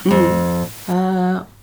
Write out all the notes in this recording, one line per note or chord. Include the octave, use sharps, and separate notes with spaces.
F2